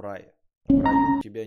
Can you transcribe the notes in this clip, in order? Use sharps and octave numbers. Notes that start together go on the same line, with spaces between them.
C#4
A#5